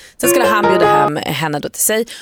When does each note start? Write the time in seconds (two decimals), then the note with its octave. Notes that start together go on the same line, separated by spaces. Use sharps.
0.24 F4 C#5
0.44 C5
0.63 G#3 A#4
0.82 G#4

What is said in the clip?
Sen skulle han bjuda hem henne då till sig